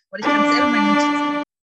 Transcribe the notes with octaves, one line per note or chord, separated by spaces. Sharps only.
D4 D5